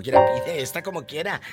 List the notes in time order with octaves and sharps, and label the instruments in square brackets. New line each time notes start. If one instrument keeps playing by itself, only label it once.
[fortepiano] C5 D5 G5 A#5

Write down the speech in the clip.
quiera pide, está como quiera.